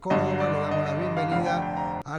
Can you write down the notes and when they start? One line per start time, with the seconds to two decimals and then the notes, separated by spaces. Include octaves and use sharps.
0.10 G#1 G2 D3 D#5
0.40 D5
0.71 D#5
0.86 D#5
1.01 D#5
1.17 F5
1.31 F1 F2 D3 F5
1.46 G5
1.62 G5
1.77 A#5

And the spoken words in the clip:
Córdoba. Le damos la bienvenida a